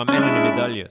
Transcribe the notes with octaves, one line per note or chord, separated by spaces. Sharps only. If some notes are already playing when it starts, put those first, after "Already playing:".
G#3 C#4 D4 E4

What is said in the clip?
am Ende eine Medaille.